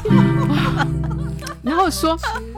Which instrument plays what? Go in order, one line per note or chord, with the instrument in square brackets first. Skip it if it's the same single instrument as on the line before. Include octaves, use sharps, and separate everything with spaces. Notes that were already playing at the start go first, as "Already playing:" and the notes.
[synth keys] C3 D#3 G3 C4 E4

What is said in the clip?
啊然后说